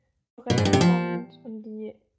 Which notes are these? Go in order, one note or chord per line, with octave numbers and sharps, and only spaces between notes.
B2
G#2
G2
C3
F3